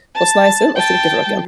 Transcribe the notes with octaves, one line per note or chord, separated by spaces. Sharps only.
A5
G5 A5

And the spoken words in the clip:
på Sneisund og Strikkeflokken.